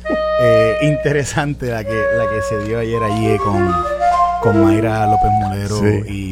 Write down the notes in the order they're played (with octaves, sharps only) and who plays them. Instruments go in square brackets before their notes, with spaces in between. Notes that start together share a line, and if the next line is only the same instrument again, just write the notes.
[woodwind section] D#5
[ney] C#5
[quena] C6
F5
G4
C#6
F4
D#6
D5
F5
C6
F5
A#4
E4
[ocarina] F#5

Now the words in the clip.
eh, interesante la que, la que se dio ayer allí con, con Mayra López Molero Sí.